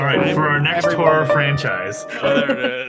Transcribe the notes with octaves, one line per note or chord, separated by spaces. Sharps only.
G2 D#3 F#3 B3 C#5
D5
D#5
D5
C#5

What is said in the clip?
All every- right, for our next horror moment of it. franchise. Oh, there it